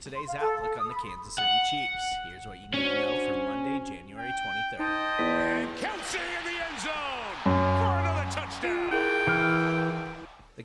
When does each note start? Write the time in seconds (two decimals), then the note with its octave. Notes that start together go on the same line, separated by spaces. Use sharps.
0.14 C6
0.27 F5
0.41 A4
0.60 A4
0.78 D#6
0.90 B5
1.02 C6
1.38 F#5
2.74 C#4 D4 F#4 C5
4.18 G5
4.79 D#4 C5 D#5 G5 A5
5.18 E2 B3 B6
7.46 F#2
8.64 F4
8.91 E4 G#4 A#4 G5
9.27 E3 F6